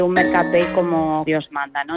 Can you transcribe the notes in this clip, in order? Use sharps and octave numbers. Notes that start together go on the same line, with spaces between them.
D#3 B3 D#4 A4 C#5 A6 A#6
F#3